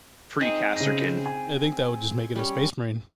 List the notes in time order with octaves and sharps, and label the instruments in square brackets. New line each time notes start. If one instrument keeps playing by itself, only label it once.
[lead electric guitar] C4 G#4 [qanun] D#4
[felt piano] C#3 A#6
G#5
[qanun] G3 C#4 C#5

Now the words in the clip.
Pre Kasrkin. I think that would just make it a space marine.